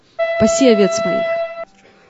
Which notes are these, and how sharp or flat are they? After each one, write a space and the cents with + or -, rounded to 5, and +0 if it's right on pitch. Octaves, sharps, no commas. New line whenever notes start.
E5 +15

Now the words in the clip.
паси овец моих.